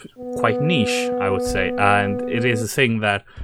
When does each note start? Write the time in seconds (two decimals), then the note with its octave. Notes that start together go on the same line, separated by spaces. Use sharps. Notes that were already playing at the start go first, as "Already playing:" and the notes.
0.19 B3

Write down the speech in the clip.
quite niche, I would say, and it is a thing that